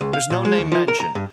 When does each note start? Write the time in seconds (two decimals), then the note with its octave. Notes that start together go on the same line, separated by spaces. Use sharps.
0.01 C#2
0.13 F5
0.30 A#2
0.45 G#3
0.58 D#2
0.72 F3
0.88 A#4
1.00 A#5
1.15 G2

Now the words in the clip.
There's no name mentioned.